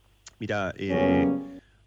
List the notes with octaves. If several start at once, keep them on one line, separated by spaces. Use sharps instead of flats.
F#2 C#3 G3 A#3 B3 C#4